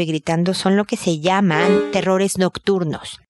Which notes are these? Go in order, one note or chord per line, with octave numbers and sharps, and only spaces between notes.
G#3 D4 G#4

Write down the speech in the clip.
y gritando son lo que se llaman terrores nocturnos.